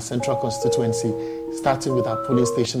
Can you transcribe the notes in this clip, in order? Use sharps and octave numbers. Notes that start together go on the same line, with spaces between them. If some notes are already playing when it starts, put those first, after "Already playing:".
Already playing: E4
C#5 G#5
A#4
E4
E4
C#5 C6
E6
A#4 C#6
C6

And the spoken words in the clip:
Central constituency, starting with our polling station